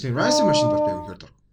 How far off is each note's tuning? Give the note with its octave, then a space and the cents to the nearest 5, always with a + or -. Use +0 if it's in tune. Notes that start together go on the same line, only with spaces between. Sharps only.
D4 +45